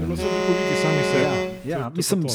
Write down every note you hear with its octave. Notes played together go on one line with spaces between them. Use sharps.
F#3 G#3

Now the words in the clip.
Zelo so duhoviti sami sebi. Ja, To- ja, to- to mislim, pa to.